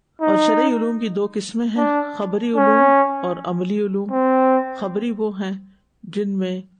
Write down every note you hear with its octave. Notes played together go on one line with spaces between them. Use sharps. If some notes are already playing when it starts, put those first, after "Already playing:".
D#4
D4
C#4
C4